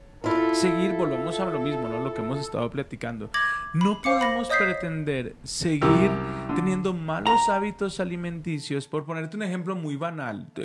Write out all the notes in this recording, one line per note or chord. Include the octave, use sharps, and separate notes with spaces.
E4 F4 A4
D6 G#6 A#6 F#7
B5
C5 F5 D6 C#7
B5 A#6
C#5 D#5 D#6 G6 B6 C7
C2 F#2 E4 G4 A#4 E6
D3
A#5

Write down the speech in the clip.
seguir, volvemos a lo mismo, ¿no? Lo que hemos estado platicando. No podemos pretender seguir teniendo malos hábitos alimenticios, por ponerte un ejemplo muy banal.